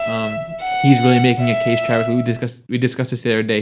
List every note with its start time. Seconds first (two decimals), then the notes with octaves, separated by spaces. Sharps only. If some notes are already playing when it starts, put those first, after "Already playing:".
Already playing: E5
0.63 F#5
1.40 E5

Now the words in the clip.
Um, he's really making a case, Travis. We discussed we discussed this the other day.